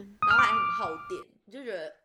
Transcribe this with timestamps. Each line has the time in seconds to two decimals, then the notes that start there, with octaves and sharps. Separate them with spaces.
0.22 D#6
0.31 F6
0.39 D6